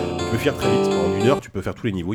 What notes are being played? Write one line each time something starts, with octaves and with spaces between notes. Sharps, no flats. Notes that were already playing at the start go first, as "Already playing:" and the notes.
Already playing: F2 D3 F#3 A#3
F4
G2 D3 G3 E4
F4
G4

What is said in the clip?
que tu peux faire très vite. En une heure, tu peux faire tous les niveaux.